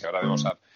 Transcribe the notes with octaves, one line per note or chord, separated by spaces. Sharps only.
D3 A3 C#4 G4